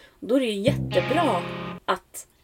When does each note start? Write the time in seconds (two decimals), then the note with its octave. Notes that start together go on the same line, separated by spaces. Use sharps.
0.67 C2
0.93 F3 G#3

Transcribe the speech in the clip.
Då är det ju jättebra att